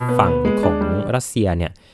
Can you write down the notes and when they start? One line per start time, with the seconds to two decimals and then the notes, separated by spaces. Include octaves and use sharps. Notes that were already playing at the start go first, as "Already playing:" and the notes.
Already playing: B2
0.09 B3
0.27 B3
0.45 G#3
0.63 D4
0.81 G3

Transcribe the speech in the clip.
ฝั่งของรัสเซียเนี่ย